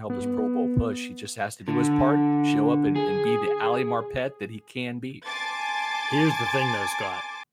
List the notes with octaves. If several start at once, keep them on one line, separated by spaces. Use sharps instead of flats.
B3
D3
G#4
G#5 A5 C6 D6 A6